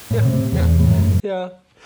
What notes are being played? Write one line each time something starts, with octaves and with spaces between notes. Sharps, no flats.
A2
C3
E2
A2
F#2
F#1